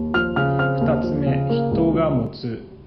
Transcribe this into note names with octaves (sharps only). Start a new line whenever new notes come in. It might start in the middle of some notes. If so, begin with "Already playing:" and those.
Already playing: D#2
F3 F6
C#3 F6
C4 F6
D#2
F3
C#3
A#3
C#2
F3